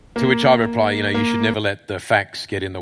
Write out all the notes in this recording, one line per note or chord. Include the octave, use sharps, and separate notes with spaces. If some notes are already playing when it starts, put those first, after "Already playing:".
A#3
A#3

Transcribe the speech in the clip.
to which I reply, you know, you should never let the facts get in the